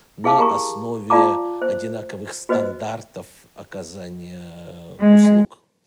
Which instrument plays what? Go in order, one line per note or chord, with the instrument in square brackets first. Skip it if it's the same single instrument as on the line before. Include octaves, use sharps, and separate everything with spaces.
[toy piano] E4 G#4 F5 A5 D6
G4 A#4 A#5 C#6
F4 D5 F5 A5 A#5 D6
C5
F#4 B4 C5 D#5
[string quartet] G#3